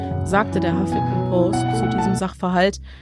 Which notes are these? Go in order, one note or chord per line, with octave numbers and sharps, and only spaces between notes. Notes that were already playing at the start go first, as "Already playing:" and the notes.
Already playing: F#2 C#3 F#5
F#2
F#2
E3
B3
B2 G#5
F#3
E4
B2 F#5
A3 F#5
F#5
B2
A5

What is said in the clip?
sagte der Huffington Post zu diesem Sachverhalt,